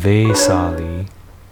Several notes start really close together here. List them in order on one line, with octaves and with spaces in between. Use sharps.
F#4 B4 D4 C#5